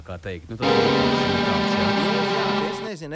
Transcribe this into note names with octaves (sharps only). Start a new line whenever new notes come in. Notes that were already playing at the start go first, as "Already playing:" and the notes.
C#3 G3 G#3 A#3 B3